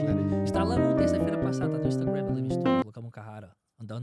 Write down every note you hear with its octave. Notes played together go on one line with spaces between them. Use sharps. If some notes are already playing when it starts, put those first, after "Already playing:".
Already playing: D3 D#4
G2
G3
F2 E4
C3 D#4
F2 D4
E3
C3
D#3
C3
G3
C3
F3
C4